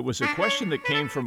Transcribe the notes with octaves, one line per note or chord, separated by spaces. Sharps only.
C#4
D4
C#5
B4
A4